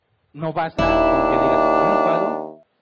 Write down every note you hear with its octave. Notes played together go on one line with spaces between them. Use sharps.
D#1 D#2 D4 E4